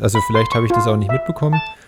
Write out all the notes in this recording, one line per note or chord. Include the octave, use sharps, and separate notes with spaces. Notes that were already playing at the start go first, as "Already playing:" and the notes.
B5
C6
C#6
F4
E5
A5